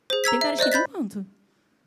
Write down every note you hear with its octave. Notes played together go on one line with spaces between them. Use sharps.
G#4 C5
A#5 E6 G#6 B6
E5
C5 D5 D#5 F#6
B5 G6 A6 B6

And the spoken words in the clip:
Tenho cara de quem tem quanto?